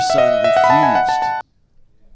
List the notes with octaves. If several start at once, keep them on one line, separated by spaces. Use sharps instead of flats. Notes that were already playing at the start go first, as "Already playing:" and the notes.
Already playing: F#5
E5
D#5
E5
F#5
B5
A5
G#5
F#5
A5
A5